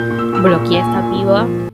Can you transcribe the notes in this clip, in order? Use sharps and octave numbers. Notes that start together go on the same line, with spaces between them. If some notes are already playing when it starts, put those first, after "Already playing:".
Already playing: A#2 G6
A#2
E6
A#2 E6
C#6
A#2
A#2 G#5
A#2
A#2
F3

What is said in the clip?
Bloqueé esta piba.